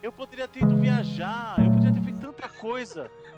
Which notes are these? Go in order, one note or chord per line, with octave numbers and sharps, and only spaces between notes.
C#3 E3 G#3
A#2 F#3 A3